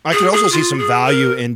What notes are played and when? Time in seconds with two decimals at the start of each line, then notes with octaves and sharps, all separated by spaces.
0.12 G#4
0.33 G#4
0.52 F4
0.78 G#4
1.05 A#4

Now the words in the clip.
I could also see some value in